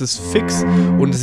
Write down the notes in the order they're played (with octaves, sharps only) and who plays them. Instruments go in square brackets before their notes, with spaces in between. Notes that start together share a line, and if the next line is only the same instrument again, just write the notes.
[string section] F2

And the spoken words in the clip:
ist fix und es